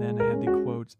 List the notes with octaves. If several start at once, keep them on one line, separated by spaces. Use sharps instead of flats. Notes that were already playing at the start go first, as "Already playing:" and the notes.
Already playing: G#3
A#4
C#4
F#4